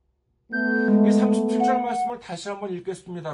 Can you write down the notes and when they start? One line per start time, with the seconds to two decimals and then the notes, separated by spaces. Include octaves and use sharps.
0.52 A3 B3 G6
0.88 G#3
1.60 F#5